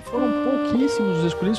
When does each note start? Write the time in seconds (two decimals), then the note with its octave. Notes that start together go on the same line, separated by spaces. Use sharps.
0.14 D4
0.78 A#4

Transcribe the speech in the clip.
foram pouquíssimos os escolhidos,